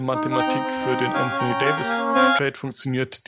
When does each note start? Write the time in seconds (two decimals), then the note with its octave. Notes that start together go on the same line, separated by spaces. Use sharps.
0.14 D#4
0.31 D#4
0.39 G5 A#5
0.47 C4
0.64 C4
0.81 D#4
0.97 G4
1.14 C#4 F5 G#5
1.30 C#4
1.39 G5 A#5
1.48 C#4
1.65 G4 F5 G#5
1.77 A#3 G5 A#5
1.89 F5 G#5
1.98 C#4
2.15 C4 F5 G#5